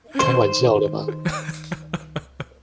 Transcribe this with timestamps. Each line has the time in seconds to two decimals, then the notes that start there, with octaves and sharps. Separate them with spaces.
0.19 D#3 C5 C6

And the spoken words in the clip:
开玩笑的吧？